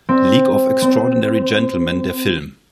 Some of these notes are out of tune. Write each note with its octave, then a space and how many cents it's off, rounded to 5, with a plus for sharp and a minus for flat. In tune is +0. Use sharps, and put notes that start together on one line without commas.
C4 +5
C4 -30